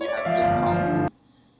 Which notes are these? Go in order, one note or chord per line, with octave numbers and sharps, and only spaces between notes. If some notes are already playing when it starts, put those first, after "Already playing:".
C#5
D5
E5
F3 D5 F5
G1
G1
F3
D3